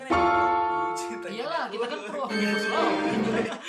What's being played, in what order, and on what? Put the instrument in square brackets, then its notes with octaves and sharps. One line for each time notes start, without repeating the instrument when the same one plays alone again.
[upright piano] F4 A4 C#6 F6
[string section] G#3 A4 G6 C#7
D#4 E4 G4 A#4 F5
C2 A2 B3 F#4